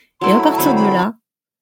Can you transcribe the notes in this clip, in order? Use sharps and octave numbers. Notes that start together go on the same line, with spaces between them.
F#3 A3 E4 C6
B5
A5
D3 F#3 C4 B5
B5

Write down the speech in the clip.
Et à partir de là,